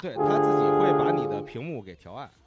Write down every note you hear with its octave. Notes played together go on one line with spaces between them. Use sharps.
D2 D3 F4 G4 G#4